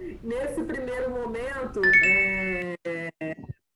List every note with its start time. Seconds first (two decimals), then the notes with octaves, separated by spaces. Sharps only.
1.83 A6
1.93 C#7
2.03 E7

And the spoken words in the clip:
Nesse primeiro momento é,